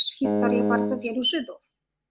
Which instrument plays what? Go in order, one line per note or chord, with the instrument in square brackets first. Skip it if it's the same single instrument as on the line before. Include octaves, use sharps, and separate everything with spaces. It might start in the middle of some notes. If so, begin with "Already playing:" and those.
[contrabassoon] G#2